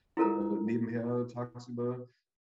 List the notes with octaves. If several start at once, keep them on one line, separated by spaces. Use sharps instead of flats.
E4 F4 A4 A#4 A#5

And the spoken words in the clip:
äh, nebenher tagsüber.